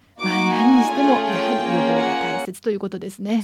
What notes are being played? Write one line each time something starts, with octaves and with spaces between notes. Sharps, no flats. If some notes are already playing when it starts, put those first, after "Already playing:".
A#3 D#4 F#4 D6
G#5
A3 C#4 F4 G#4
G5
A#3 C#4 F4 G#4
F#5